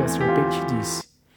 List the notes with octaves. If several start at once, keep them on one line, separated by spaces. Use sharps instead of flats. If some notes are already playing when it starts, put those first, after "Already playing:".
Already playing: E2 E3 A3 C4
G4
F4